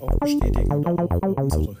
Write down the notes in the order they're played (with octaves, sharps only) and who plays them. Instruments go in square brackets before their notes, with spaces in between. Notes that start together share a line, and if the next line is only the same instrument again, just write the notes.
[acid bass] F1
D4
G1
F#1
D3
F3
F3
F2
G3
C#3
D#2